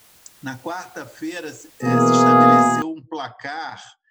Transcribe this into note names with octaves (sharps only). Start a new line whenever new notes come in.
B2 E3 A#3 G#4